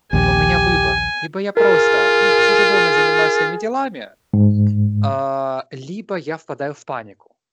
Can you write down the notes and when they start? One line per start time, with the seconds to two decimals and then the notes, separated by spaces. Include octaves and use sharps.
0.13 A#1 D#2 G4 G#5
1.57 F4 G#4 A#4
4.34 G#2